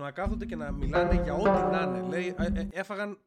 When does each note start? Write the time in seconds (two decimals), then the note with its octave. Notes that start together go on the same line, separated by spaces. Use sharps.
0.26 A#3
0.69 F3
0.83 E3
0.95 F3
1.11 F3
1.45 G3
1.54 F#3
2.39 G3
2.51 G3